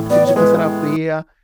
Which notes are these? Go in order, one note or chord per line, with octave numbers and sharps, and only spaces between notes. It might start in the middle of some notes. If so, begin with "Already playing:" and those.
Already playing: A2 E3
B3 D5
C#5
G#3 B4